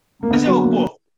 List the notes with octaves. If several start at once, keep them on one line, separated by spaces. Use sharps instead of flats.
A#3
D3 B3
F#3
A#3